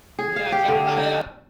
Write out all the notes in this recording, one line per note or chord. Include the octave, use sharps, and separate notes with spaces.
G#4
F5
G4
D3
D#4